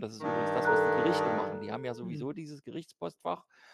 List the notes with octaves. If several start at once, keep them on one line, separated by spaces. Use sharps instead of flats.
G2 D#3
A4 A#5 F#6